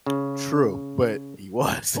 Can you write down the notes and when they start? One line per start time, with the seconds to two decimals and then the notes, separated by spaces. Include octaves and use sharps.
0.06 C#3